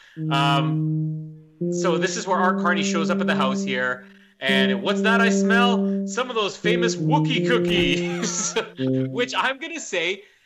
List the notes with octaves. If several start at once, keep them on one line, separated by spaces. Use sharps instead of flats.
D#3
F3
G3
G3
G3
F3
D#3
F3
C3